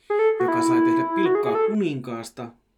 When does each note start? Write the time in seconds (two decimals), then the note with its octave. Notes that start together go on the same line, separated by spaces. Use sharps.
0.10 G#4
0.19 A4
0.40 F#4
0.48 E4
1.26 F#4
1.35 G#4
1.46 G#4
1.55 A4